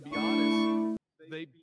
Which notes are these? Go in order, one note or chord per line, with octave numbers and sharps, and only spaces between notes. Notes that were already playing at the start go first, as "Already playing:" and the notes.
A3 D4 E4 C#6